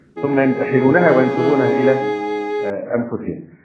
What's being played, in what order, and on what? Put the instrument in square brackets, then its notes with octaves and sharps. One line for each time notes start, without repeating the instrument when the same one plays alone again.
[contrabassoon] E2 [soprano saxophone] G#4
[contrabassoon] F#2
B2
E3
C#3
E3
C#3
G#2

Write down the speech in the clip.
ثم ينتحلونها وينسبونها إلى آه، أنفسهم.